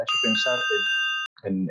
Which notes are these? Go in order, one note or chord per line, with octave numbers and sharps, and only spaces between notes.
D#6 F7
G6
G6
G6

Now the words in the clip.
ha hecho pensar en, en,